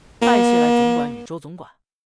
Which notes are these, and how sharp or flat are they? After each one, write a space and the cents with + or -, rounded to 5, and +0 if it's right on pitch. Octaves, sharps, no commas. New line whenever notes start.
A#3 +40